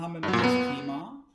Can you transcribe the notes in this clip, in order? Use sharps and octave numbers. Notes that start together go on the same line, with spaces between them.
G2
F#3
A#2
F#2
B3